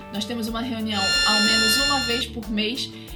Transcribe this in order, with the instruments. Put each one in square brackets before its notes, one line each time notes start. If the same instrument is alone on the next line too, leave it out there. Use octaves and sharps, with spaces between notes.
[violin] F6 A6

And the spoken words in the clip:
Nós temos uma reunião ao menos uma vez por mês